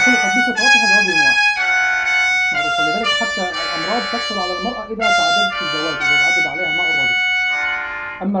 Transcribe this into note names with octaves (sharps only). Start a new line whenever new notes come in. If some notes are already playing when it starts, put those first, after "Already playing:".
Already playing: B3 D4 F#4 F#5
G#5
G#5
A3 C#4 F4 F#5
F#5
F5
D5
A3 C#4 F#4 D5
F5
A3 F4 D5
F#5
F#5
G#3 D4 F4